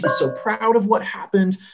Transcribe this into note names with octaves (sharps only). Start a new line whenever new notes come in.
C5 D5 D#5 C6 C#6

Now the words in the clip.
He's so proud of what happened